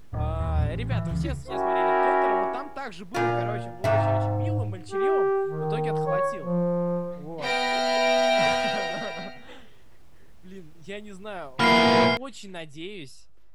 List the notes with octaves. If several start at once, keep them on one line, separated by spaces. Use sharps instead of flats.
D1
D#2
A1
E3
C#2
C#4 E4 F#4 G4 A#4
A#2 F4
G#2 C3 E5
G4
D#3
C#5
F3
B3 E5 G5 F6 A#6 D7
A#2 E3 A#3 B3 F6 C7